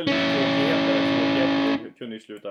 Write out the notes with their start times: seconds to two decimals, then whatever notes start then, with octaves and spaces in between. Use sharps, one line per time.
0.07 C#4 E4